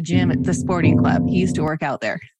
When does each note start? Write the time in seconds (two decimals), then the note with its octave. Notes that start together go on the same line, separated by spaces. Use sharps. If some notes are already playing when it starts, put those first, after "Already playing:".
0.12 G1 F2 C3 F3
0.83 G1 F2 C3 F3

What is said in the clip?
gym at the sporting club. He used to work out there.